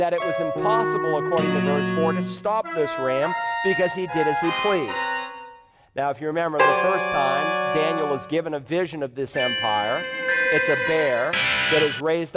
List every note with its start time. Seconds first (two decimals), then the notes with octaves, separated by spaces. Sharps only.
0.18 C#5 E5 C#6
0.56 D#3 F#4
1.38 A#2 F#3 D#5
2.65 E4 E5
3.21 F5 A#5
4.08 B4 F5 G#5
4.43 G#3 C4 G4 D#5 C6 D#6
4.88 C4 C#4 B4 A#5
6.59 F#3 F#4 G4 C5 D5 G#5
9.36 C5 A6 D7 F#7
10.28 B4 G6 A6 C7
11.34 G3 E4 F#6